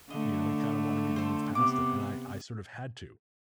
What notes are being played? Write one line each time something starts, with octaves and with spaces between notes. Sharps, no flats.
D3 A3 D#5
A4 C5
C3 B3 D6